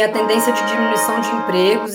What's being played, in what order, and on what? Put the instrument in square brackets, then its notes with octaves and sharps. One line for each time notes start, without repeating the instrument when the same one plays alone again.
[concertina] C#4 D#4 C5 [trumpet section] A#4 C#5 D#5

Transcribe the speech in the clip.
é a tendência de diminuição de empregos